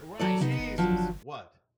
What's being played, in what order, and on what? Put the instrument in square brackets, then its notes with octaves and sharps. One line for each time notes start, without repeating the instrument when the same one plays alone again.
[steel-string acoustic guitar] F#3 A4 D5
[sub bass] C3 [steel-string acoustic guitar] B3 D#4
[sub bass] G1
[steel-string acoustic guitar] F3 F#3 D4
[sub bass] G1